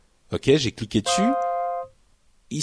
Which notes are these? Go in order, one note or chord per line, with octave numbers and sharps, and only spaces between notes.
C5 F5 C6 D#6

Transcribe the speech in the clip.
OK, j'ai cliqué dessus. Il